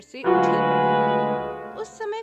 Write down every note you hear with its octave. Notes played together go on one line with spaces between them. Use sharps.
D2 F#3 G#3 F4 F#4 G#4 B4